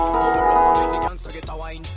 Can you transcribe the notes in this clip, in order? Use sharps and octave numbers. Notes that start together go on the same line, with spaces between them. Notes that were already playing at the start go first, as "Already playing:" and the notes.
Already playing: E3 G#4
B3 A#4
E3
G#4
B3
B3